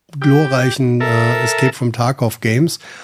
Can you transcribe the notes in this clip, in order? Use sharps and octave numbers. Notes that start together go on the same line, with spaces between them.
G4
A4 A#4 E5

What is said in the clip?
glorreichen äh, Escape from Tarkov Games.